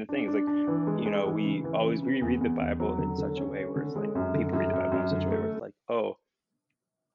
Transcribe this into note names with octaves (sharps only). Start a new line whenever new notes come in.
D4
D4
D4
E3
G#3
G#3
E3
C#3
E3
C#3
C#3
E2
E2
E2
F#3
D3
D3
C#4
C#4
D3
G#3
F#2
D3
F#2
F#2
F#2
D3
A3